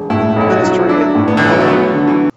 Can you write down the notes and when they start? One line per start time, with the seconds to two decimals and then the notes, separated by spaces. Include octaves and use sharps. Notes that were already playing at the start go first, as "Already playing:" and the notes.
Already playing: E1
0.10 A2 E4
0.36 B1 E4
0.50 F#4
0.62 F#3
0.89 D4 E4
1.15 A2
1.28 B3
1.37 D3
1.41 B1 E3
1.52 F#3
1.60 A3
1.68 F#3 B3
1.94 D3
2.08 E3